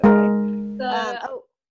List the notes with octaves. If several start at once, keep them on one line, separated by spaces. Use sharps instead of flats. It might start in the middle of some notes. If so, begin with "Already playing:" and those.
G#3 A#4